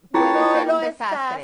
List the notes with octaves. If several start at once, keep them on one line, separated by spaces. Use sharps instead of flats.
E4 F4 G#4 B4 C#5 G5 A5